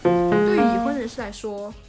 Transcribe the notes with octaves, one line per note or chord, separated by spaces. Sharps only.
F3
G#3
A#3